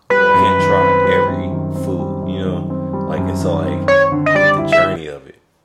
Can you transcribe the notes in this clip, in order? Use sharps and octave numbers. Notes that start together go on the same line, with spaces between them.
G3 B4
F#2
D#3
C4
G3
F#2
D#3
C4
G3
F#2
D#3
C4
G3
F#2
D#3
C4
C4 C#5
D3
D#5
G3 D5
E4
E5